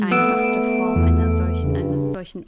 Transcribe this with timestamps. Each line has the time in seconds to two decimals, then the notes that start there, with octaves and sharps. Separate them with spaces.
0.11 A3 B3 E6 D7
0.96 E2
1.62 G2 C#3